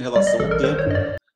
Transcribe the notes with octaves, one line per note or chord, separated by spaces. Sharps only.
G3 D5
D#5
A1 A4
A#4
D#3 C5
C#5
G2 D#5
D5